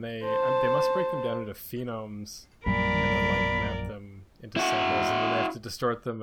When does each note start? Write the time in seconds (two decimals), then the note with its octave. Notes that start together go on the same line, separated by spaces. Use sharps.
0.24 C5 A5
2.66 A#1 F#2 A#2 F#3 G3 A#4 D5 B5
4.56 E4 F#4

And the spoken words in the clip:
they they must break them down into phonemes and then like Yeah. map them into samples and then they have to distort them